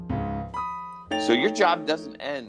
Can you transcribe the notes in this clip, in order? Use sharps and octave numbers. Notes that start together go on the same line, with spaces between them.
C#2 G#2
B5 D#6
A3 D#4 C#5 G5 A6 F7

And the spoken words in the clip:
So your job doesn't end.